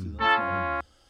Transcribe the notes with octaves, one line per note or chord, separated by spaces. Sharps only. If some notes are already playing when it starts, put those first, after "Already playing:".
C#4 F4 A4 A5